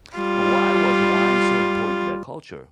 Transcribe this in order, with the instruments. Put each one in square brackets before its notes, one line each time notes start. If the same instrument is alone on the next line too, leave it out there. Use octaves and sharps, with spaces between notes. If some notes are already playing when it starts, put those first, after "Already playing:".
[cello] G3 F4